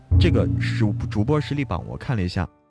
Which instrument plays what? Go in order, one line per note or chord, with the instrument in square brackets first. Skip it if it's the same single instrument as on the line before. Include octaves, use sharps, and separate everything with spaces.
[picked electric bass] F2 A#2 C#4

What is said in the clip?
这个主主播实力榜我看了一下，